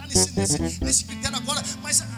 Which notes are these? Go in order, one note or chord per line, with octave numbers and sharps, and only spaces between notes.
F#2 F#3
G2 G3
D3
E2 E3
C2 C3